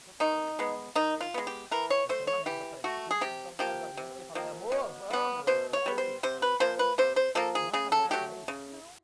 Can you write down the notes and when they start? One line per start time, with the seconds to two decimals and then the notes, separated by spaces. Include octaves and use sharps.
0.20 D#3 D#4
0.59 G#3 B3
0.95 D#3 D#4
1.21 F4
1.34 G#3 B3
1.47 G4
1.71 E3 A#4
1.90 C#5
2.09 A3 C5
2.27 C#5
2.46 E3 G4
2.84 A3 F#4
3.11 G#4
3.21 C3 G4
3.59 F3 A#3 G4
3.97 C3
4.35 F3 A#3
4.72 B2
5.10 G3 B3
5.47 B2 C5
5.73 C#5
5.86 G3 B3
5.98 C5
6.23 C3 C5
6.42 B4
6.60 F3 A#3 C5
6.79 B4
6.98 C3 C5
7.16 C5
7.35 F3 A#3 A4
7.55 G#4
7.73 C#3 G#4
7.92 A4
8.11 F#3 A3 G4
8.48 C#3